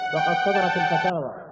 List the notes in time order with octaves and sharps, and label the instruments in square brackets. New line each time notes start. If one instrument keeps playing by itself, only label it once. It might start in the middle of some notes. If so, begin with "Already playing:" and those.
Already playing: [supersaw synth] F#5
G5
A5